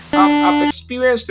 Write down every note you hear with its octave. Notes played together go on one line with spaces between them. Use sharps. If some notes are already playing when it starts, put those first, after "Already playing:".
D4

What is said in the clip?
I've, I've experienced